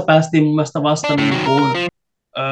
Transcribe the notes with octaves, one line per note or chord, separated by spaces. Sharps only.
D4
A2
D#3 F#3
A#4
A#4
F3